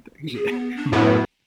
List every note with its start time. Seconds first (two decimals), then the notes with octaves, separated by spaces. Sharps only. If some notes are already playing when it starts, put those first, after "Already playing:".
0.35 G#4
0.49 B3
0.77 D4
0.92 F#2 A2 B3 E4